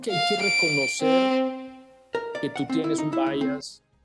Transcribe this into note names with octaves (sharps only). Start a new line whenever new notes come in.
F5
D7
C4
A#4
D5
F#5
C4
E4
D#4
E4
D2
C4